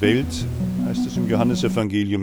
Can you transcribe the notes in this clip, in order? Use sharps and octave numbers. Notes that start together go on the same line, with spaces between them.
B3
E2
B2
F#3
B3
B3
F#3
B3
F#3